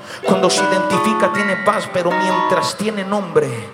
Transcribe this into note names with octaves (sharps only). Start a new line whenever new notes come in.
G4 B4 E5 F#5
D#4 D5 B5 F#6
F4 G#4 A5 C#6 D#6
F6 A#6 B6 C#7
D#4 F#4 D#5 A#5 F6 A#6
D#5 A5 B5 C#6